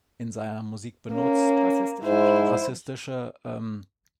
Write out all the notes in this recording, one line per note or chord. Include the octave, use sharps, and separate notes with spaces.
A#3 C#4
G#2 E4 C5